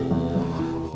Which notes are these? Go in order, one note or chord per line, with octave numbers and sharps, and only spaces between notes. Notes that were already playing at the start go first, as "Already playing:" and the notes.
Already playing: C3 A3
E2
E2
E3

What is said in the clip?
おなるほど。